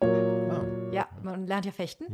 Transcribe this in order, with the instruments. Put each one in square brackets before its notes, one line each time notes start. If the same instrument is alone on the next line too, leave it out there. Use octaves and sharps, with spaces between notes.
[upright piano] A#2 F#3 A#3 C#5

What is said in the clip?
Ah, Ja, man lernt ja fechten.